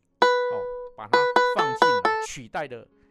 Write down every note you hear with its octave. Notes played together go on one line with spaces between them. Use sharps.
B4
B4
B4
A4
B4
A4